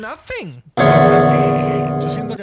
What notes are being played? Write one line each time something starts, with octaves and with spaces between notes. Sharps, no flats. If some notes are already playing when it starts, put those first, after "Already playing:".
A#1 E2 D3 C#5 E5